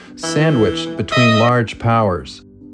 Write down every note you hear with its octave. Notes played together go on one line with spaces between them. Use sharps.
E3
D#5 E5 D#6